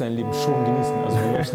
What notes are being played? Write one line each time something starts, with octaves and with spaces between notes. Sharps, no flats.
D3 B3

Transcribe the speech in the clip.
dein Leben schon genießen. Also du läufst